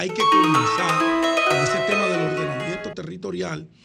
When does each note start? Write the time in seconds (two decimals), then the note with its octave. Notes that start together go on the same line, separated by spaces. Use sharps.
0.09 A4
0.20 C#6
0.32 D#4
0.44 D#6
0.54 A3 E6
0.78 C4
0.89 D#6
1.00 E4
1.23 C4 E5
1.37 D#5
1.46 F#4 E5
1.69 C4
1.91 A4 D#5
2.14 F#4
2.37 C#4
2.60 G#4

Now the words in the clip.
hay que comenzar con ese tema del ordenamiento territorial,